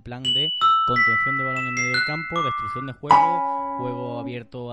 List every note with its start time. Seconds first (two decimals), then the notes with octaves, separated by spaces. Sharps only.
0.25 F#7
0.61 E6
0.96 B6
1.57 E7
1.77 C7
1.94 F#6
2.36 D6
3.11 C#4 G#5 B5